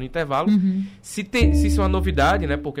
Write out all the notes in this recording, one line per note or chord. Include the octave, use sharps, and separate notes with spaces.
D2 D4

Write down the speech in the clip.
no intervalo, uhum. se, te, se isso é uma novidade, né, porque